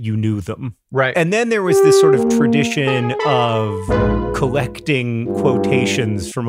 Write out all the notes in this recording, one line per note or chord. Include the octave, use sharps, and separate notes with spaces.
G4
A#3
G#4
A4 B5
A#1 G#2 G#3 F4 B4
G2 G#3 E4 F4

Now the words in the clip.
you knew them. Right. And then there was this sort of tradition of collecting quotations from